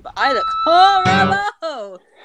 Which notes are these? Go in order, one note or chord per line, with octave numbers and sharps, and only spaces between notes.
E6
G2 C#3 F#3